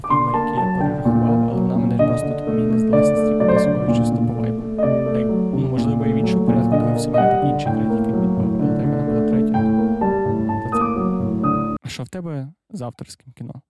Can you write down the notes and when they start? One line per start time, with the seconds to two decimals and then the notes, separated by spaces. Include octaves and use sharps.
0.04 D6
0.10 D3 C6
0.33 A#3 A5
0.57 F#3 A5
0.80 D3 G5
1.05 A#2
1.28 A#3
1.52 F#3
1.75 A#2
1.99 D3 D#5
2.22 D3
2.47 A3
2.70 A3
2.93 D3 D5
3.17 A3
3.40 F#3 D5
3.48 C5
3.56 D5
3.65 D3
3.88 A#2
4.12 A#2
4.35 A3
4.58 A3
4.78 D#5
4.83 C3 D5
5.06 A3
5.29 F#3
5.53 C3
5.77 A#2
6.00 A3
6.23 F#3
6.47 A#2
6.71 D3 D#5
6.95 A#3
7.14 D#5
7.18 G3 F#5
7.42 D3
7.65 A2 G5
7.89 A#3
8.13 F#3
8.37 A2
8.60 D3
8.84 D3
9.07 A3
9.31 A3
9.54 A2 G5
9.78 A#3
10.01 G3 A5
10.25 A2
10.49 A2 A5
10.72 A#3 D#6
10.81 D6
10.96 F#3
11.19 A2
11.43 D3 D#6